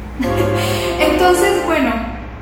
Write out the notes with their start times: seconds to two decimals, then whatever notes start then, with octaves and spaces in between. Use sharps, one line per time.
0.24 G#2 F3 G4 C#5 F5
0.98 C4 D4 F#4
1.31 D4 F4 A4 C5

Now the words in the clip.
Entonces, bueno,